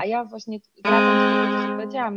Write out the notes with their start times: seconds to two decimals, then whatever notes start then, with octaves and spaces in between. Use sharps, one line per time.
0.84 G#3 C4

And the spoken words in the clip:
A ja właśnie wracam do tego, co powiedziałam.